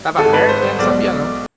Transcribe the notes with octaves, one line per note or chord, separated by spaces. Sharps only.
G#1 G#2 G#3 A4
B4
C5
B1 B2 G#3 D5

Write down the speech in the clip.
Tava perto, é, não sabia não.